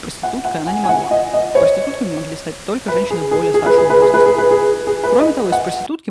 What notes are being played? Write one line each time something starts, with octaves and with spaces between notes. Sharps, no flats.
F#5
F#5
G#5
G#5
F#5
D#5
D#5
C#5
B4
G#4
G#4
G#4
B4
G#4
B4
G#4
B4
G#4
B4
G#4
G#4
B4
D#5
F#5